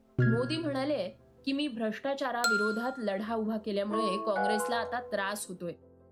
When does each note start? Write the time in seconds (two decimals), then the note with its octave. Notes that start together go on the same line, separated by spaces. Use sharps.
0.19 B2 F6 G#6
2.44 F6
3.91 E4 A4 E5 C#6
4.36 B4 D#5 F5 F#5 G#5 F#6
4.59 B4 C6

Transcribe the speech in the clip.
मोदी म्हणाले की मी भ्रष्टाचाराविरोधात लढा उभा केल्यामुळे काँग्रेसला आता त्रास होतोय.